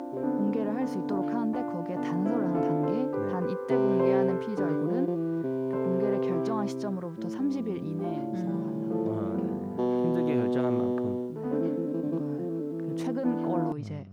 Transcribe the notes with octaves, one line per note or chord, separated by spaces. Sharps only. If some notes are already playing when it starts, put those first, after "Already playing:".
Already playing: C4 D4 E4 F4
C3 C4
D3 B3 D4
B3 D4
D4 F4
D4 F4
D3 B3 D4
C4 E4
F4 A4
A4 C5
G4 B4
G4 B4
C3 G4 B4
A4 C5
A4 C5
D3 G4 B4
F3
F3
E3
C3
A4 C5
G4 B4
E4 G4
A2
G2
F2
G2
G4
A2 D4 F4
E3 G3
F3 A3
G3 B3
B2
A3
B3
D3 A3 C4
E3
D3
E3
D3
E3
D3
E3
D3
F3
E3
D3
E3
E3 B3 D4
E4
D4 F4